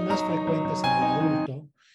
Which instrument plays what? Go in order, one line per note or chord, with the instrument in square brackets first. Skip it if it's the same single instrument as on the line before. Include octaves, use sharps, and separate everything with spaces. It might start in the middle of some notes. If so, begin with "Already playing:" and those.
Already playing: [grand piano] D#4
F#3 A#5
D#4
F#3
F#3
C4 G#5
D#4
D#3